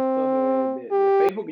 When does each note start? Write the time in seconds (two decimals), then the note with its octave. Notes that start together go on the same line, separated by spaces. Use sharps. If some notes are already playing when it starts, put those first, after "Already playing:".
Already playing: C4
0.91 G4